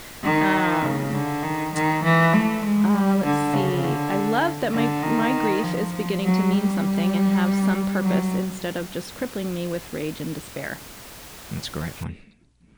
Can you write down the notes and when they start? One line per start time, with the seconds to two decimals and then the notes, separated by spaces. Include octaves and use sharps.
0.24 D#3
0.84 C#3
1.14 D3
1.43 D#3
1.74 D#3
2.03 E3
2.34 A3
2.64 G#3
2.93 G3
3.24 D3
3.53 C#3
3.84 D3
4.73 D3
5.03 D#3
5.63 F3
6.23 F#3
6.53 G3
8.03 F#3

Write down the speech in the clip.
Um, uh, let's see. I love that my, my grief is beginning to mean something and have some purpose instead of just crippling me with rage and despair. That's a great one.